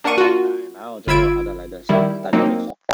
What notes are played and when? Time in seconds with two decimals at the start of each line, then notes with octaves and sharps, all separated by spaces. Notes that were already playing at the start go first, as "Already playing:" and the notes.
0.04 A#3 D4 A#4 F#5 C#6 D#7
0.18 F4 F#4
1.07 G1 F4 B5 E6 G#6 D7
1.89 D#3 G3 E4
2.33 F#3 A#3 C4 D#4